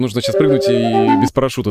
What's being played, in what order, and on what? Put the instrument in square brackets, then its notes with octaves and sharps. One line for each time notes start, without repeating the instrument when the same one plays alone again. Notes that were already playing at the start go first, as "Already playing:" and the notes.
[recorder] C#5
[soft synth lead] G4 [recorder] D5
[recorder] C#5
D5
D#5
F5
[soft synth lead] G4 [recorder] G5
[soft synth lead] C#4 [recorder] A5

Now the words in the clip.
нужно сейчас прыгнуть и без парашюта.